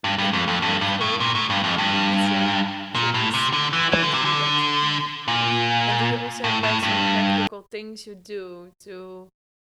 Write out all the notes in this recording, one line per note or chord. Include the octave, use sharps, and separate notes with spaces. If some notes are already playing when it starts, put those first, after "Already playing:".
G2
G2
F2
F2
G2
G2
A2
A#2
A2
G2
F2
G2
A#2
A2
C3
D3
E3
E3
D3
C3
D3
A#2
A2
A2
G2